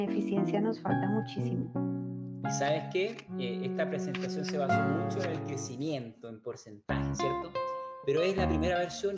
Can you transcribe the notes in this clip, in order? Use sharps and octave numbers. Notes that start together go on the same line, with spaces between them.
G3 A#3 C#4 E4
E3 B3 D#4 F4
B2 D3 C#4 G5 G#5 G#6
B2 A#3
B2 F#3 C#4
C#3 G#3 F5 G#5
F#3
A2 C#3 F5
C#2
F4
C5
D#5
D#2
F5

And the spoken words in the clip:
eficiencia nos falta muchísimo. Y sabes qué, eh, esta presentación se basó mucho en el crecimiento, en porcentaje, ¿cierto? Pero es la primera versión